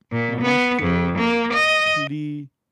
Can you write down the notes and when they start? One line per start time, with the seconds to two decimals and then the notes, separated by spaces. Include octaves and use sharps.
0.12 A#2
0.42 B3
0.82 F2
1.18 A#3
1.54 D#5